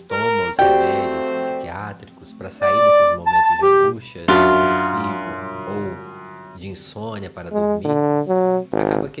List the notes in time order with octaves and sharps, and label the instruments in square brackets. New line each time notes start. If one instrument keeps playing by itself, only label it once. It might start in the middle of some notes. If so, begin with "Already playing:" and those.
[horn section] A#4
[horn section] A3 C4 C5 [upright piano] F#4 G4 D5 [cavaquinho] G5
[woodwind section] D5
A5
G4
[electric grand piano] F#2 [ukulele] D4 F#4 E5 [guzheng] F4
[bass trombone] G#3
D3
F#3
G#1